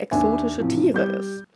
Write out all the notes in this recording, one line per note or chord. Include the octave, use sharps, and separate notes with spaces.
D#2 D4 E5 G#5
A2 C3 E3 F3
G3 G6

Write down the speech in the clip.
exotische Tiere ist.